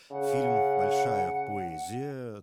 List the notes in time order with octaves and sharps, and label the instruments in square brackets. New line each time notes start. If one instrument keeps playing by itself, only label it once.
[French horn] C#3 [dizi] F#5